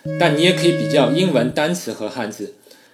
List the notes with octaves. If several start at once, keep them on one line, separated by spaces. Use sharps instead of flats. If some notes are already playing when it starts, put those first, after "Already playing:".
D#3 C#5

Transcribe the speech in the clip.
但你也可以比较英文单词和汉字。